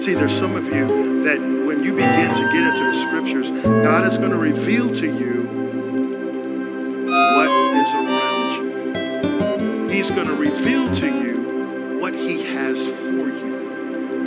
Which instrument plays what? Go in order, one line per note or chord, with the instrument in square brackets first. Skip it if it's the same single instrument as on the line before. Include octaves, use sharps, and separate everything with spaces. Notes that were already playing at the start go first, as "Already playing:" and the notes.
[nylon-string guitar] G#2
A2
G#4
[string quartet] D#2 G#2 B2 E3 G4
A#5 G6
[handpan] A#2 A3 C#5
[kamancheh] F5 D#6
C#5 C6
A5
D5 A#5
[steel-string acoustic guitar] E5
D4
G#3
A3
E4
G4
A#3
D4
E4
F#2
C#4